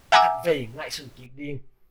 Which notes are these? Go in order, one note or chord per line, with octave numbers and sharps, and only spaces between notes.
E5 F#5 G#5 A#5 D6 E6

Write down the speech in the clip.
khat ve ngai sun ki ding.